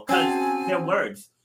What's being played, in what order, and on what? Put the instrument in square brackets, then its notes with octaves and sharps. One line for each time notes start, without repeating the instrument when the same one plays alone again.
[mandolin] C4 G#4 A5 [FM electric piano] C#4 F#4 [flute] G#5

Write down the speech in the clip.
Because they're words.